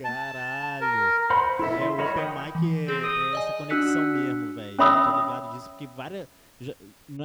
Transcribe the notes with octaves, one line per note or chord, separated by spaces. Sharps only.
A5
A#4
C5 F#5 B5 C6
E4 A4 E5
C6
D#4 F#4 A#4 C#5 B5
F#5 G5 D#6
E3
C4 G#4 A#6
D#6
D5 D#5 G#5
D4 F#4 E6 F#6 B6 C#7
C#4 C#5 E5 B5 D#6 E6